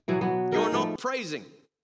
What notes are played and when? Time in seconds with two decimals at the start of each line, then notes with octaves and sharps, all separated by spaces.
0.08 B2 E3 F#3
0.21 F#3 B3
0.52 D#4 G#4 A#4
0.72 F3 A3